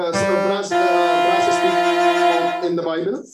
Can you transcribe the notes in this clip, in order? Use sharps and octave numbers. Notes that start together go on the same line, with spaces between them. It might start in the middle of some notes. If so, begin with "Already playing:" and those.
G3
F3 E4 F4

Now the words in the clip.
brass brass speak of in the Bible